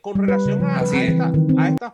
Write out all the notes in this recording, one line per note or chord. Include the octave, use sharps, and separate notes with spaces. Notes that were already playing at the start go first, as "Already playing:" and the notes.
G3
B4
C#3
F3
B4
C4
E3
D#3
C4